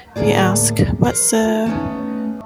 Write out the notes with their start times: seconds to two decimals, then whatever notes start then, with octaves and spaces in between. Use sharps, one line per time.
0.16 D2 A2 D#3 A#3 G#4 D5
1.04 A#4 C5
1.66 A3 B3 C#4 D#4